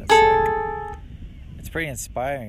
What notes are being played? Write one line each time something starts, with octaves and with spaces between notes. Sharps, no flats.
G#4 A4